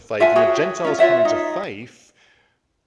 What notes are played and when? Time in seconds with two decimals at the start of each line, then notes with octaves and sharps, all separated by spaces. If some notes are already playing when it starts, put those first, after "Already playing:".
0.20 F4 E5 F#5 G#5
0.36 F#4 G#4 C#5 G5
0.85 C#4 F4
0.99 F4 C#5 E5 F#5
1.25 D#4